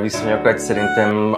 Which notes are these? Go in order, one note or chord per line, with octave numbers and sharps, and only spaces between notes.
D2 F#3 E4
F#5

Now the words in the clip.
viszonyokat. Szerintem